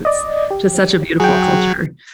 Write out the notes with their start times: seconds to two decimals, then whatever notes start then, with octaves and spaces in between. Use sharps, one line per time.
0.05 D5 D#5
0.51 G4
1.20 F#3 G#4 G5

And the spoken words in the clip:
It's just such a beautiful culture.